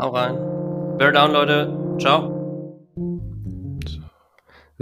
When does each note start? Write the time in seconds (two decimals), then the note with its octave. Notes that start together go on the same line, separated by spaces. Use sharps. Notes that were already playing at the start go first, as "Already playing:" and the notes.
0.10 D3 D#3 F3
2.97 F3
3.18 G#1
3.46 F#2
3.64 C#3
3.78 D#2